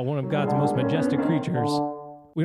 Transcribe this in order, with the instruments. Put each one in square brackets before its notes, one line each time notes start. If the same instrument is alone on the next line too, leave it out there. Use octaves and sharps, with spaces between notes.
[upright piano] F#3
G3
G#3
[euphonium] D3 [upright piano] G3 A3
[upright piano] G#3 A#3
C#4
A#3 C4
B3 C#4
C4 D4
C#4
[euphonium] D#3 [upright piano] A#3 C4
[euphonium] D3